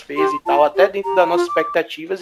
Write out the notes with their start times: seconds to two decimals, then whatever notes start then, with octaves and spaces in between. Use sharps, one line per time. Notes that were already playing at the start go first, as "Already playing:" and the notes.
0.17 G4 C6
0.46 F4 A5
0.75 G4
1.04 G4 A#5
1.34 F4
1.48 D6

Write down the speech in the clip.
fez e tal, até dentro das nossas expectativas.